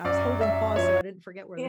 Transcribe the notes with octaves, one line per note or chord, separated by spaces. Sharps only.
F#2 D5
F#2 E5
F3 C#5